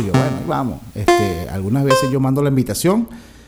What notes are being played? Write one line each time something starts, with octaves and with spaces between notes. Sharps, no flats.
C3
F4
C5